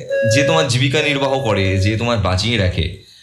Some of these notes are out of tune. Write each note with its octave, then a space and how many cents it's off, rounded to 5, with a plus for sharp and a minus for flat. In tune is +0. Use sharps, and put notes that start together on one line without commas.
C#5 -10
C#5 +20